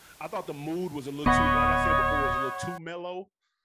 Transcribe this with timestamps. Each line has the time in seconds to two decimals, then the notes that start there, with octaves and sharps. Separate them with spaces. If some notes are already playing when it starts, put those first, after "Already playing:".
1.26 D1 D#2 B3 C#5 D#5 F#5 B5 C#6